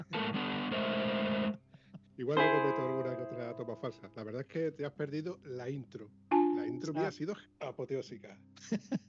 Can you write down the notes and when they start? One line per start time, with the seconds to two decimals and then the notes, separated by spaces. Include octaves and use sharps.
0.14 A2 G#3 A#3 A4 A#4 A5
0.34 G3 B3 D4
0.71 G#3 A3 A#4 C5 D#5 E5
2.37 E4 G#4 C5
6.31 D4 F4 G#5 A5